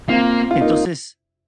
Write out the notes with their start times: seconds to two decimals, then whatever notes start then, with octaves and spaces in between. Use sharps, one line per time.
0.09 A#3 C4 F4
0.51 F4
0.61 A#3 D#4